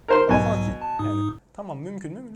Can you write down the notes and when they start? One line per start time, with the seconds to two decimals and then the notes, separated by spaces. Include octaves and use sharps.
0.08 A#4 C5 C6
0.29 B1 G#2 B2 F#3 G#5
0.82 A5
0.99 G#2 D#4 D#6